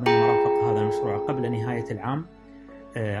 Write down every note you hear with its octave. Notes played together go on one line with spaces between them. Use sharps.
F4 G#4 G5 A#5